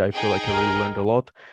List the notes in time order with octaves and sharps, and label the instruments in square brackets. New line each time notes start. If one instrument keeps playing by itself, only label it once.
[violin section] D#4 G#4 G5
[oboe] A#4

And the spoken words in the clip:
I feel like i really learned a lot.